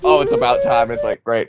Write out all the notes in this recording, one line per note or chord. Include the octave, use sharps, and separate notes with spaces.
F#4
G4
A#4
B4
C#5
D5